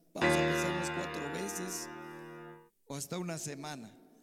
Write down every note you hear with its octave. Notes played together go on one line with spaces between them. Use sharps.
D#2 F4 C#5 B6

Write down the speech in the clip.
vamos a pensar unas cuatro veces o hasta una semana,